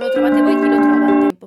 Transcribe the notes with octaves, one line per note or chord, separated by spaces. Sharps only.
C5
D4
A#3
G4
D4
A#3
D4
G4